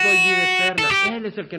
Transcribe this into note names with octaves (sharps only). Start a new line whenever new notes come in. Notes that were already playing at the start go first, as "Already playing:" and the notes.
Already playing: F#4
A4
G4